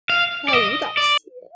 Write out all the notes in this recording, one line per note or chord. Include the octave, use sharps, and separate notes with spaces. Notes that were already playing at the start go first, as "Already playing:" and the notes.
F5
D5
D#5
D5